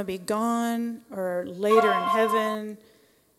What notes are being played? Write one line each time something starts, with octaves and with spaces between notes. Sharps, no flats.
C#6
F5
C6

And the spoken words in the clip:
to be gone or later in heaven